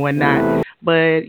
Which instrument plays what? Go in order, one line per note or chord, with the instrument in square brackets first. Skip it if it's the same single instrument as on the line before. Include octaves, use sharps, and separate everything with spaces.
[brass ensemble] E2 C3 E3 A3 B3 B4